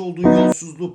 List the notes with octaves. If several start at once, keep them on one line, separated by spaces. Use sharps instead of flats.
F#3 B3 D#4